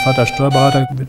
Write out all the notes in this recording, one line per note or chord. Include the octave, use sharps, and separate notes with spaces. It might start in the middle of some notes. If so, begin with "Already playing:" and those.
Already playing: G5
F#5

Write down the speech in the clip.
Vater Steuerberater,